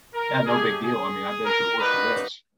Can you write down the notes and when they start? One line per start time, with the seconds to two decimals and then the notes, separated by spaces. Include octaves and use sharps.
0.13 A#4
0.46 A3 D4 G4 G#4
0.79 G#4
1.46 A#4
1.79 G3 A#3 D#4 F#4 B4